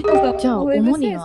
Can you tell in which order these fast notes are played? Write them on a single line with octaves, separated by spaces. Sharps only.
G#4 D#5 G4 G5